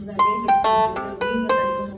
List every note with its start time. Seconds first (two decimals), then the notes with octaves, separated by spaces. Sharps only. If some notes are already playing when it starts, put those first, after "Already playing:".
0.19 C6
0.48 G5
0.64 A3
0.96 C3
1.21 B4
1.49 C5